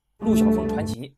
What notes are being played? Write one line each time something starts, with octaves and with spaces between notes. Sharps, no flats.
D2 G2 A3